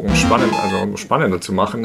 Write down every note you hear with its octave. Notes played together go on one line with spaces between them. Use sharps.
C2 E3 A#3
F2 A#3 C4
G#3 E4 F4
G#5 A5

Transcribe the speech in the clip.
um spannend, also um spannender zu machen.